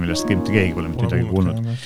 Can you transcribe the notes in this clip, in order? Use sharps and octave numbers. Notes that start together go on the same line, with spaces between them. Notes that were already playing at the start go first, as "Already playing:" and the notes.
D#4
C#5
F4
A#3
C#4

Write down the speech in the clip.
millest mitte keegi pole mitte midagi kuulnud.